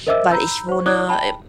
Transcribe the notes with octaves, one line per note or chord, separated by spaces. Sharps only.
A#4 C5 D#5 E5 D6 E6
A#5 B5 E6 G6
C5 C#6
E4 C#5 D5 D6 D#6 F#6
G5 A5 B5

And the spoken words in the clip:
weil ich wohne äh,